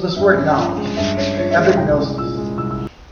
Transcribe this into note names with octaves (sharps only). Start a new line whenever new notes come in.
G2 E5
C#4
F3
G#3
G2 E5
C#4 C#5
F3 C#5
E5
G#3
F5
C2 G5
C#4
A#2 E6
G#3
C2 E6
E6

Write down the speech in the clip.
this word knowledge, epignosis,